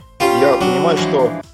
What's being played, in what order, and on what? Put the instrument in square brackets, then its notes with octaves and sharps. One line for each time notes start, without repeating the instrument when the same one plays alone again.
[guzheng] G3 C#4 [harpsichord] F4 G4
[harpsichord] F#3 [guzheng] D4
[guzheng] E3 F3 G#3